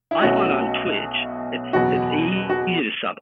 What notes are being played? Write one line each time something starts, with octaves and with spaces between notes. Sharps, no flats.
E4
B1 B2 A3 C#4 F#4
F#1 E2 B2 F#3 F#4
F#4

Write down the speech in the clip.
I find on Twitch it's it's easy to sub.